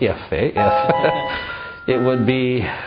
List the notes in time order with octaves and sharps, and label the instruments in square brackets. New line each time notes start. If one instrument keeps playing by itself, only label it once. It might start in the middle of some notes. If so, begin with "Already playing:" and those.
[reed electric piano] C5 E5 G#5 [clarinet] E6
[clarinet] B5
[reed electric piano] F6
[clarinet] C4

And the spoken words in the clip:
if, eh? If. it would be